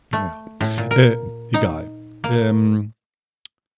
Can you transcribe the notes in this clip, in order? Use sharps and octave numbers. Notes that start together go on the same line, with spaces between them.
A3
A2
A#2
A#4
D#4
A#3